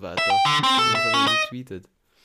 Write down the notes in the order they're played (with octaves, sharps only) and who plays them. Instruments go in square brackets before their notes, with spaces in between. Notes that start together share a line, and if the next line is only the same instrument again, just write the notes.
[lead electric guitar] E5
G5
D3
C4
A4
E5
C#4
D#5